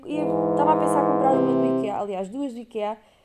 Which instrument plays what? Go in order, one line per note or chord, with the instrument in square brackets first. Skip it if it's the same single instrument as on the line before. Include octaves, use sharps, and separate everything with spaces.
[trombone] G#2 [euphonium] E3
[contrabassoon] C3